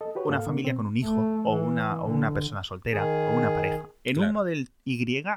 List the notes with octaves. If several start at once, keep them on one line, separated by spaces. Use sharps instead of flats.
A4 D#5
F#4 G4 B4 C#5
G#2 A#3 A4 F5
D3 A#3
B2 C4
A3
E3
D3
D#3 G#4